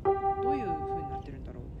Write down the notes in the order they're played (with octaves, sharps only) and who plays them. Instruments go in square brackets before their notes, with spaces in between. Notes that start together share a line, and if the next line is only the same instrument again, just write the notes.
[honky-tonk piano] G4